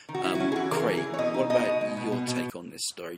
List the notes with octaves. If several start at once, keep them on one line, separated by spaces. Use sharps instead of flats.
D#3
F#4
E4
F#4
C#4
G#4
E3 F#4
E3 A#4
G#4
E3
G#4
E3
C#5
B2 D#5
D#4
B2 D#5
B2
G#3
B2
B2
B2